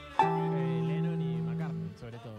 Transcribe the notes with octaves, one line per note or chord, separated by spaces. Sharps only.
E3 G4 G5 A5